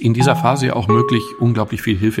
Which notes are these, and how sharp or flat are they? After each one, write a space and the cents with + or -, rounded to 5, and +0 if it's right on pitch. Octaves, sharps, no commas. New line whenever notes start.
E3 +0 G#5 -5
G#4 +0 C#6 +0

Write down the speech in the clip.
in dieser Phase ja auch möglich, unglaublich viel Hilfe